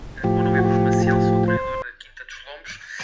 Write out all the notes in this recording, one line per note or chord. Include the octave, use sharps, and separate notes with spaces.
A2 F3 G4
F#4
G4
G4
C5